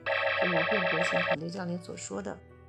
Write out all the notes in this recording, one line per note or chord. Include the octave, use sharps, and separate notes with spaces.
C#5 D#5 E5 G5 A5